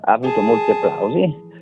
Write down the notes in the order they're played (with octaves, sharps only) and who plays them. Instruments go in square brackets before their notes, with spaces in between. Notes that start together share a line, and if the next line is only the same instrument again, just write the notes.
[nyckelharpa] G#4 A5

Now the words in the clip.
avuto molti applausi,